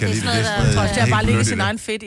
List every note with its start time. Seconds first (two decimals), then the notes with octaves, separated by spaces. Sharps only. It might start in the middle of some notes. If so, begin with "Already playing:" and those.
Already playing: E3
0.59 C#3
0.67 F#2
0.75 G#2
0.84 A2
0.91 G#2
1.24 G#2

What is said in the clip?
Det er sådan noget, der- tror Jeg har helt bare i sin egen fedt i